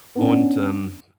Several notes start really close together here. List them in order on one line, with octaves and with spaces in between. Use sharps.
B3 D4 C#4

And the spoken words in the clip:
Und ähm,